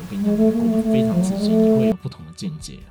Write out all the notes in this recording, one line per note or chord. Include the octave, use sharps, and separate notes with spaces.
G#3
A3
A#3
A3
A3
F3
F#3
G3
G#3
A3